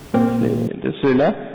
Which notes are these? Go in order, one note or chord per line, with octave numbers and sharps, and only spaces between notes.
A#2 A#3 C4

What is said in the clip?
de cela,